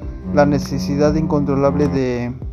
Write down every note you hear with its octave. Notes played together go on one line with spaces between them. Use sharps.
F#2
F#2
F2